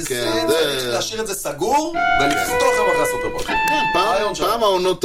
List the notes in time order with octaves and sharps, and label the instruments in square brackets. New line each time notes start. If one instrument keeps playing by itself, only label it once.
[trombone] E4
[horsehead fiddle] F5 F#5
B4
A5